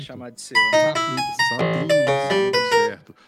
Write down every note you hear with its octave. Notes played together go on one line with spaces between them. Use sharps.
B5
D#4
E4
G#5
A#5
A1
D5
C#3
G3
B4
A#4